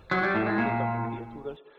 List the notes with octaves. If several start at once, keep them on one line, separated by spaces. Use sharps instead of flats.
F#3
G3
A2
G#3
A#2